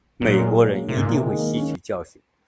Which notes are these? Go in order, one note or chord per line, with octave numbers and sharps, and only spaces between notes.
A#2 F#3
A#3
G#3
C3 A#3
G#2
A#2 A#3
C3
D#3 G#3
A#3
C#4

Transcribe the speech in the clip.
美国人一定会吸取教训，